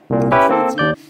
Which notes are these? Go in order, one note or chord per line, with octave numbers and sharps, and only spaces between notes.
C2 A#2
C#4 E4 G4 B4
A#3 C4 A4
D#2 D5 G6